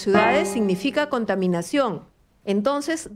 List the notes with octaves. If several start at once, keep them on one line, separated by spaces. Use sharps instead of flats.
G3 F4 G4 D#5 F5 G#5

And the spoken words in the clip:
ciudades, significa contaminación. Entonces,